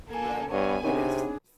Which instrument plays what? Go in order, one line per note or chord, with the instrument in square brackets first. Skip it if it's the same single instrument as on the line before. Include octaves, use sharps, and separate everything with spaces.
[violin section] A#3 A4 [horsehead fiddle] G#5
[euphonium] G2 [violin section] B3 G#5 [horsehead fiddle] C#5
[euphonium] C3 [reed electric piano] C4 D#4 C#5 [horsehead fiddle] D4 G#4